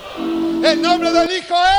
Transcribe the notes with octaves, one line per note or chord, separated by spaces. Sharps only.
F#3 A#3 C#4 E4 G4
E4 A4 C#5 E5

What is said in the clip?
El nombre del Hijo